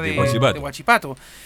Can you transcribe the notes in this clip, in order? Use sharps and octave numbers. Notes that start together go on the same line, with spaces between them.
B2 C#5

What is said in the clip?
de, de, Guachipato. de Guachipato.